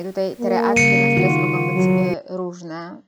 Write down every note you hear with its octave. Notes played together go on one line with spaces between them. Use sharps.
A#3
C#3 G3 C#7 D#7
D#3 F4 F#4
F#3